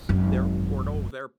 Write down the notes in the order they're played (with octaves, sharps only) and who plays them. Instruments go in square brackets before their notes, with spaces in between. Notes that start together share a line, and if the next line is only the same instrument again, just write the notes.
[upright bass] G#1 F#2